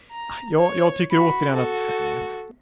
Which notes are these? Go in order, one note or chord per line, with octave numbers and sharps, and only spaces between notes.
A#5
C#5
F#4 B5
F#4 A4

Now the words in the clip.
jag, jag tycker återigen att eh,